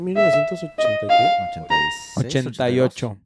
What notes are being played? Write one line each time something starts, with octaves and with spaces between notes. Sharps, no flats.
E5
D#5
F5
A#5